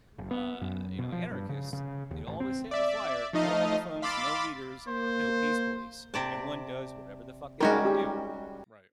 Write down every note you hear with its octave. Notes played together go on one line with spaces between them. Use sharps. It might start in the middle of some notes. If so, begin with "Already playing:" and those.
F#1
B3
F#2
B2
F3
G2
C#3
C#3
D#2
A1
C4
D5 E5
F3 A3 D#4 D#5 F5
F5 B5 C6 D6 E6 A6
A#3 C5
C3 D5 A5
G3 G#3 C#4 D#4 F#4 A#4
G4